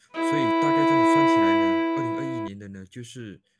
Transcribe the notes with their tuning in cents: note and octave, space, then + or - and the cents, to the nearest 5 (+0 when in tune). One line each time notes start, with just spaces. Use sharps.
E4 +0 B4 +0